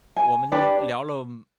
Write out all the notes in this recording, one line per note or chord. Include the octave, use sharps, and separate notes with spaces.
G#5
D4 G4 B4 D5